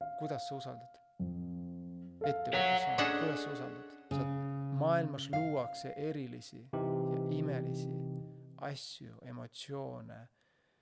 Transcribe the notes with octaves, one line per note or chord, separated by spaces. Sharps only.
F5
F2
A4 F5
C#5 F#5 B6
C#4 D4 G#4 A4 D#5 F#5
C#3
F5
C3 E3 C4 D#4 G4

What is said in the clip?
kuidas sa usaldad? ettevõtlus sama, kuidas sa usaldad? sa, maailmas luuakse erilisi ja imelisi asju, emotsioone,